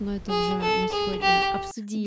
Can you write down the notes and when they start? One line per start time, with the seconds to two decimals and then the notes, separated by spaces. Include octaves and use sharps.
0.30 G#4
0.61 A4
0.92 G#4
1.22 G4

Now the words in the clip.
Но это уже мы сегодня обсудили.